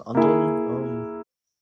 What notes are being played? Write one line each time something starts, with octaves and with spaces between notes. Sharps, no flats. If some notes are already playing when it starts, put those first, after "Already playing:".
A#3 E4 G#4